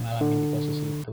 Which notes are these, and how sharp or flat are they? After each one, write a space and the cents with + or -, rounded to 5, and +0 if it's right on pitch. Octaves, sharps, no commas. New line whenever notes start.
D3 +20